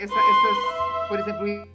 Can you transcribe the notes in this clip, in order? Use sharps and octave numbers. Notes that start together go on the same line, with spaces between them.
B4 C6
E5